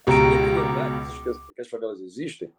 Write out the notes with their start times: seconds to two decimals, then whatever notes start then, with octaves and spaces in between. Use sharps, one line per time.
0.07 C#2 B2 G4 A#5 D7
0.57 D6